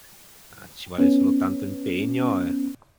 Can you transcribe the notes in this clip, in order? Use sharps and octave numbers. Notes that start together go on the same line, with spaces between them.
B3 C#4